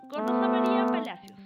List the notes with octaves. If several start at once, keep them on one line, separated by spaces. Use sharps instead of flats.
A3 B3